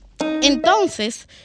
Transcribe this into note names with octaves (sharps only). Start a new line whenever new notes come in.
D#4
E5